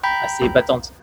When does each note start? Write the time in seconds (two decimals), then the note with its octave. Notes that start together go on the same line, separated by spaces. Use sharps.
0.03 G5 A#5 B5 G6 B6